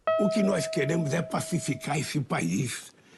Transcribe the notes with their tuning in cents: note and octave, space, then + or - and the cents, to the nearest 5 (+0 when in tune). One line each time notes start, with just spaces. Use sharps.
E5 -45